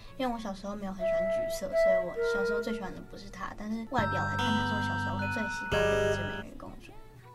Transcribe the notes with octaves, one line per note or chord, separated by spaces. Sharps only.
E5
E5
A#4
G2 D3 G3 A#5 E6 G6
B3 A#5 F#7
F#6 D#7
G1 G3 G4 G#4 D#5 G#6 E7 F#7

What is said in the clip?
因为我小时候没有很喜欢橘色，所以我小时候最喜欢的不是她。但是外表来看，她是我小时候会最喜欢的一只美人鱼公主。